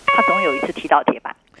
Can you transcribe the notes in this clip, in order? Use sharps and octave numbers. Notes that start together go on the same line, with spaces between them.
C#5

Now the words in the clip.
他总有一次踢到铁板，